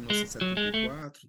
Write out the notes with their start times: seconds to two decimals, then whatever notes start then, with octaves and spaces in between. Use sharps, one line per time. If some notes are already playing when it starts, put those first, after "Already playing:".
0.10 G#3
0.41 F#3
0.57 G#3
0.74 A3